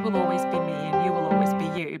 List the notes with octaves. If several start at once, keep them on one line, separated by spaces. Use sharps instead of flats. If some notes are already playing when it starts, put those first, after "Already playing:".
Already playing: G3 G4
C4
C5
G4
G3